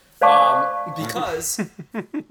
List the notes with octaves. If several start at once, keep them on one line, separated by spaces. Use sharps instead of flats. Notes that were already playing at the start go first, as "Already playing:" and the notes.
C5 D5 F5 A5 C#6 D6